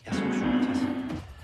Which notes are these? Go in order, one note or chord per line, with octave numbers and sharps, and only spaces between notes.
G3 A3 B3 C#4 F#4 G#4
B3 C4 D4 D#4 F4 D5